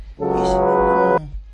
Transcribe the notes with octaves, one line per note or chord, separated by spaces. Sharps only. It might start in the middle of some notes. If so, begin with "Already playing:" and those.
C#2 C#3 F#3 A4
B4